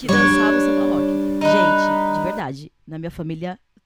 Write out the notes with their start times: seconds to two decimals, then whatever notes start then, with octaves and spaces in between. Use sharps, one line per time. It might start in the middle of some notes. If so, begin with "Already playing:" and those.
0.09 G3 D4 C#5
1.41 D#4 B4